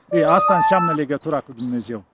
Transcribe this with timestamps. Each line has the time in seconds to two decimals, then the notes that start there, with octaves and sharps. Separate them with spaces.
0.11 D5
0.28 D#6
0.48 A5
0.74 E6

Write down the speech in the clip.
Ei, asta înseamnă legătura cu Dumnezeu.